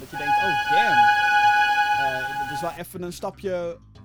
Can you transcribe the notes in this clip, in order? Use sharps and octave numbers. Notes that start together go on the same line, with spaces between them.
G#5 F#6